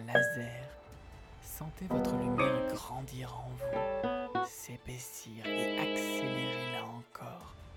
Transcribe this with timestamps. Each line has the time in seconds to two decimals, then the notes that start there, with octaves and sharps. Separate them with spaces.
0.15 D5
1.90 D#1 B3 D#5 B5
2.38 C4 D#4 C5 C#5 D6 D#6 C#7
3.60 C#5
3.73 G3 A4
4.03 B3
4.35 F#4
5.45 G#2 E4 A#4 C5 E5 G#5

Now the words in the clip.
laser, sentez votre lumière grandir en vous, s'épaissir et accélérer là encore